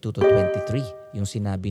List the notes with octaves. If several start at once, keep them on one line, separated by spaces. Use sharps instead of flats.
G4 D#5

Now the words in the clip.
to 23. Yung sinabi